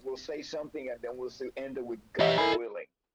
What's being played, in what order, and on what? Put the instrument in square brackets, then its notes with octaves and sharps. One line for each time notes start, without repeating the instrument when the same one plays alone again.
[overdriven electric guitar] E3 G4 [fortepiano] C#5 D#5 E5
[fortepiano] E4 A#4 [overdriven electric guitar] A4 G#5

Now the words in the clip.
we'll say something and then we'll say, end it with God willing.